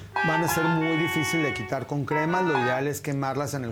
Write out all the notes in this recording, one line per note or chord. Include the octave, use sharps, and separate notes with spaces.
G4 G#5
A5
F4 G#5
A5
F#4
E4 A#5
D4
A#5
D4
G#5
D#4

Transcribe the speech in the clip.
Van a ser muy difícil de quitar con cremas, lo ideal es quemarlas en el